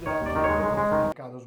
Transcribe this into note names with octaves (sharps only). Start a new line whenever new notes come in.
D#3 C#5
D#2 D5
D#3
G#3 C#5
G#3
G#3
D#3